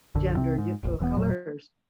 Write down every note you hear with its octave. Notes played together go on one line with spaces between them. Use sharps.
A#1 F#2 D3
C2 C3 C4
G#2
F1 A#1
E1 E3 F3 B3
E1 A#2 F#3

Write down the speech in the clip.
gender neutral colours.